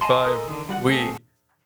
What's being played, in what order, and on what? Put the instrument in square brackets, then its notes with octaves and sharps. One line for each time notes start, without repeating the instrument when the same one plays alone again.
[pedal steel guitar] D#5 F5 G#5 A5 C6
A4 A#4 D#6
D3 D#3
G3 F#4 F#5
A3 C4 G#4 A4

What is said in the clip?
five, Wii.